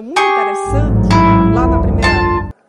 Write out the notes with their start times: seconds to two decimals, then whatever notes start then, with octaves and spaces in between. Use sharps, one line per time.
0.16 G4 G#4 C#6
0.66 A1 G#2 F#3
1.11 E4
1.54 G1 C2 F2
2.02 F4 A5